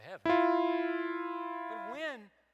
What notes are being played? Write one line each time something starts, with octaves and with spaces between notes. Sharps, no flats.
E4 F4